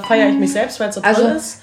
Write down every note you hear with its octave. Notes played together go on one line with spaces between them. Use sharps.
B5
C#4 A#5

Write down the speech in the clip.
feiere ich mich selbst, weil es so toll also, ist.